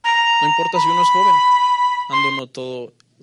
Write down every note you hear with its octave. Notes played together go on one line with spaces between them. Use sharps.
A#5
B5
C6